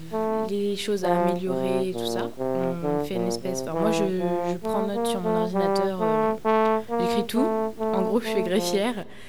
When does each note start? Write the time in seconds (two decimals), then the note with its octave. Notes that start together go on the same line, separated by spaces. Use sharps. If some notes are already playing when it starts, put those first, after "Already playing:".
0.13 A3
1.04 F3
1.48 C3
1.94 A#2
2.38 C3
2.83 D3
3.14 A#2
3.44 C3
3.73 E3
4.19 F3
4.64 A3
4.95 A#3
5.24 A3
5.54 G3
6.00 A3
6.45 A3
6.90 A#3
7.35 A3
7.80 A3
8.25 A3
8.55 F3